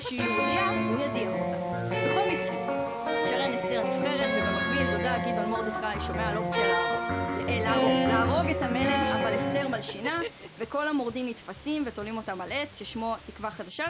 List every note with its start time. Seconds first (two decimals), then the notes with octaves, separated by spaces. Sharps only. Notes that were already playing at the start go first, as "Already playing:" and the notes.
0.18 A2 F4
0.38 C#4
0.57 A2
0.76 A3
0.95 A3
1.15 F#3
1.33 F3
1.53 F3
1.72 A#2
1.91 F#3 A4
2.10 F#3
2.29 F#3
2.49 A#3
2.68 C#4
2.87 A#3
3.06 D#4 A#4
3.25 F#3
3.45 F#3
3.63 F#3
3.83 C4
4.02 F#3
4.21 A3 C#5
4.41 F2
4.59 F2
4.79 F3
4.98 F3
5.17 F3
5.37 A3
5.55 F#4
5.75 F#4
5.94 D#2
6.14 F3
6.32 F3
6.52 F4 A#4
6.70 F4
6.90 A#3
7.09 F#2
7.28 F#2
7.47 F3
7.67 C#3 C4
7.86 F3
8.06 F#2
8.25 F2
8.44 F#3
8.62 F2
8.82 A2 C#4
9.01 C4
9.20 F#3
9.39 C#3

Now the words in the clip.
שהיא יהודייה, הוא ידיח אותה. בכל מקרה, שרן אסתר נבחרת, ובמקביל דודה גדעון מרדכי שומע על אופציה להרוג. אה, להרוג. להרוג את המלך, אבל אסתר מלשינה, וכל המורדים נתפסים ותולים אותם על עץ, ששמו תקווה חדשה,